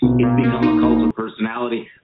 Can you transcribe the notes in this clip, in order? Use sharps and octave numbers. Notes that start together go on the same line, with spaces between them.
A#1 B2
A#2
A#3
D#4
A#1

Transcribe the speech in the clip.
It's become a cult of personality,